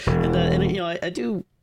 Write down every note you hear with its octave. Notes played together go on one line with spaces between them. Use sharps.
E1